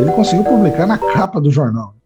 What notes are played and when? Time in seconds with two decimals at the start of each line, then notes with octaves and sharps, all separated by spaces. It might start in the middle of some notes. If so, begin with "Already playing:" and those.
Already playing: G4 B4 D5
0.08 F#5
0.27 F#5
0.46 E4 A#4 D5 F#5
1.02 G4 B4 D5 A#5